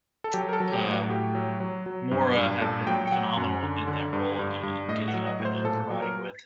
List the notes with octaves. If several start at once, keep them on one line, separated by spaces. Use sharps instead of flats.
A4
F#3 G4
A#4
A4
F#3
G4
A2
F#4
A2 G4
F#3
F#3
F#3
G2
G2
A#2 A4
F#3 G5
G5
F#3 F#5
F#2
D3
D3
G2
G2
G2
A2 D#5
F#5
F#3
D#5
A2
C5
A#2 A4
F#3
A#4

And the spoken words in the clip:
uh, Mora have been phenomenal in that role in, in getting up and, and providing with